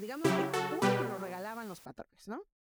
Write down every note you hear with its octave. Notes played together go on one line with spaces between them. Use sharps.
C#3 F#3 E4 G4
F#4 A4
B2 G3 G4 B4